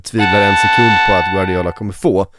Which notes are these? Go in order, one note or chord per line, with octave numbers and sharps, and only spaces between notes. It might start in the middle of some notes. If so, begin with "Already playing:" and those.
F#5 A5